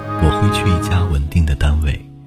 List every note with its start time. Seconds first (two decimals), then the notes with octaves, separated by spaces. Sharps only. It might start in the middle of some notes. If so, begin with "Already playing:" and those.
Already playing: G#2 D#4
0.18 G#3
0.47 G#2
0.76 G#2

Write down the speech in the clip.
我会去一家稳定的单位，